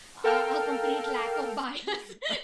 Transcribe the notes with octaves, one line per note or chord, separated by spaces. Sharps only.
A4 A#4 F5 G5 A5 F6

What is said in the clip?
a complete lack of bias